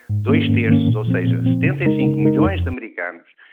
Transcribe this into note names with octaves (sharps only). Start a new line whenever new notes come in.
G#2
D#3 A#3 C#4
G#2
D#3 A#3 C#4
A#2
F3 C4
A#2
F3 C4
C#3
G#3 D#4 A#4
C#3
G#3 D#4 A#4
F2